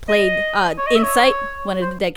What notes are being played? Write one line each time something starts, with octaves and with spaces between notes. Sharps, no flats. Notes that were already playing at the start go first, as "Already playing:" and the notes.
D#5
C#5
D#5
E5
C#5
C5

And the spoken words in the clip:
played uh, Insight, one of the Dead